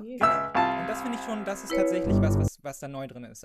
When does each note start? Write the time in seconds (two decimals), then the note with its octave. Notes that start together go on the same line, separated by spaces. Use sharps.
0.21 C#2 E5 E6
0.55 C2 F4 A5
1.70 E4 B4 C#5
2.05 G1 G2